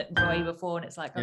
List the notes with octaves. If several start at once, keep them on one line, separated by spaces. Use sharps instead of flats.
D#2 G6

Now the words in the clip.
way before, and it's like, yeah.